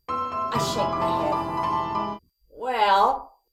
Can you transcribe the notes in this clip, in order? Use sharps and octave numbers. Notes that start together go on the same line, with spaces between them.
B3 C6 E6
C6 E6
F1 B5 D6
G#5 B5
D6
E3 A5 C6
B5 D6
E3
B5
A5 C6
G#3 B5 D6